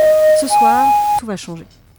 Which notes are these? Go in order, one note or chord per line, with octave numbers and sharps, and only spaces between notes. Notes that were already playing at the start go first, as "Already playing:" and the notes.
Already playing: D#5
G#5